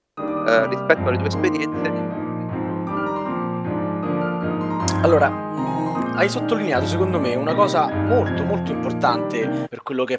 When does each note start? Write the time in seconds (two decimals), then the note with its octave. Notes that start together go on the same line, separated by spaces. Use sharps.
0.17 D#3 G3 A#3 D4 D#6
0.28 D6
0.37 D#6
0.47 F6
0.56 C3 G3 A#3 D6
0.95 G2 F3 G#3 C4
1.33 D#3 A#3 D#4 C6
1.71 G#2 F3 A#3 D4
2.10 A#2 F3 A#3 D#4
2.49 G#2 F3 C4
2.87 D#3 G3 D4 D6
2.97 F6
3.06 A#5
3.16 C6
3.25 A#2 F3 C4 D6
3.64 G#2 F3 G#3 D4
4.03 D3 F3 A#3 D4 D#6
4.21 F6
4.41 G#2 F3 A#3 D#4 F6
4.51 D#6
4.61 C6
4.70 A#5
4.80 G2 F3 C4 D#4 C6
4.89 G#6
4.99 G6
5.09 D#6
5.18 D#3 G#3 D#4 C6
5.57 C3 F3 C4 D#4 A#5
5.67 G#5
5.75 A#5
5.86 C6
5.95 A#2 G#3 C4 D#6
6.06 G6
6.15 F6
6.34 D#3 G#3 D4
6.73 G2 F3 G#3 D#4 G6
7.11 A#2 G#3 D4
7.49 C3 G3 A#3 D#4 A#6
7.88 G2 D#3 G#3 D#4 G#6
8.07 F6
8.26 F2 C3 F3 C4 G#6
8.65 A#2 F3 A#3 D#4
9.04 D#3 G3 D4
9.41 C3 D#3 A#3 D4 G6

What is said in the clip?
eh, rispetto alle tue esperienze nei confronti di un gioco. Allora, mh, hai sottolineato secondo me una cosa molto molto importante per quello che è